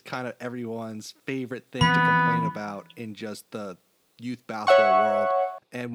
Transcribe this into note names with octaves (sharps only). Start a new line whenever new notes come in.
E3 F3 B3 C4 B5
C#5 E5 F#5 C#6